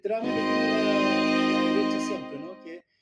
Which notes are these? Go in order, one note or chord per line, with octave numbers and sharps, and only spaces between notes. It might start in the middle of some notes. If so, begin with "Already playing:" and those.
G#1 C4 D#5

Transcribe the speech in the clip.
drama que tiene la, la, derecha siempre, ¿no? Que